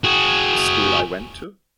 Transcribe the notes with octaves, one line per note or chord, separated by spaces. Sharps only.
F#4 G#4